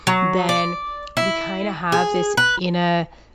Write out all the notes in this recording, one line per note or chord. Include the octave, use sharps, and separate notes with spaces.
F#3
D5
E4
G#4
B4